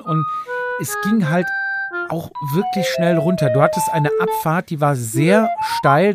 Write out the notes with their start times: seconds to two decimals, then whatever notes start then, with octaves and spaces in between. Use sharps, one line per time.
0.06 D#6
0.48 B4
0.89 G#4
1.24 C5
1.42 G5
1.92 F4
2.35 B5
2.61 F#5
2.76 C5
2.94 E5
3.38 D#5
3.73 A5
4.05 A4
4.27 A5
5.13 E4
5.26 B4
5.42 F5
5.57 A5
5.69 A#5
5.84 C6